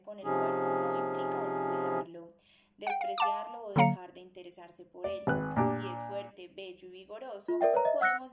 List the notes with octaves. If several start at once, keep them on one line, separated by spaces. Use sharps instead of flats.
C3 F3 C#4 D#4 G#4
F#5 G5
F5
F5 A5 D6
D3 F#3 A#3 F5 A#5 C#7
D5
G#1 B4 F#6
A#2 D4 G4
F4
A#4 D5 E5 G5
B4 C#5 A#5
D#5 E5
F#5 E6 F#6 A#6 C#7